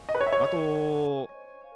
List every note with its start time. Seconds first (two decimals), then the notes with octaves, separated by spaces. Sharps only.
0.09 D#5
0.15 B4
0.21 C#5
0.27 E5
0.32 C#5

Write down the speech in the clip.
あと